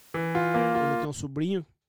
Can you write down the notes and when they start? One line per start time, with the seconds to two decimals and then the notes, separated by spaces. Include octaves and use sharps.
0.14 E3
0.35 F4
0.54 A#3
0.75 F4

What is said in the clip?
Hoje eu tenho um sobrinho